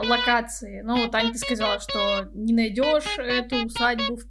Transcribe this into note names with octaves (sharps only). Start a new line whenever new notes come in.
B4
G#4
A#4
C#5
C#5
B4
C#5
B4
G#4
F#4
G#4
A#4
C#5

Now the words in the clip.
локации? Ну, вот Аня, ты сказала, что не найдешь эту усадьбу в